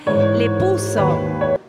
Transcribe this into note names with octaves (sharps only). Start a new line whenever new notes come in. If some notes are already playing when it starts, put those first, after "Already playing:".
G#2 E3 C#5
D#2 D#3 B4
C#5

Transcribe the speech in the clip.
le puso